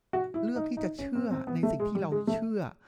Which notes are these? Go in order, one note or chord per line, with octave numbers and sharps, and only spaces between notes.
F#4
E4
D#4
D#4
C#4
C4
C4
B3
A3
G#3
G3
G#3
A3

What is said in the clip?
เลือกที่จะเชื่อในสิ่งที่เราเชื่อ